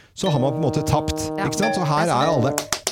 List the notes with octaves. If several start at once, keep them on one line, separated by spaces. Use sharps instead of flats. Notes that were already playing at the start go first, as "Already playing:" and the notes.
D#3 D5 G7
C#5 G5 A6
D3 D5 D#5